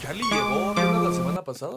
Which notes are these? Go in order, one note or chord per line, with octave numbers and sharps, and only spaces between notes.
C#6
G#3 D6
F3 D6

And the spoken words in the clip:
Charlie llegó apenas la semana pasada.